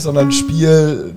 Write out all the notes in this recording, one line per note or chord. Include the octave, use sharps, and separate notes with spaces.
C#4